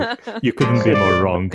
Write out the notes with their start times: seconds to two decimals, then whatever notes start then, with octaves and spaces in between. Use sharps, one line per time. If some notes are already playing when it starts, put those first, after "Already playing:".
0.61 A#2 F3 G#3
0.94 D5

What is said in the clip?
you, couldn't be more wrong.